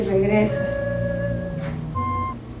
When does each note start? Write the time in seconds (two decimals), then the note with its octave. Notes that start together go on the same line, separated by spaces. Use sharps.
0.13 C3 D5
0.48 A1 F2 F3 C#5
0.81 F2 A#2
1.52 D#3
1.95 F#2 B3 C6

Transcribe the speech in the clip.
regresas.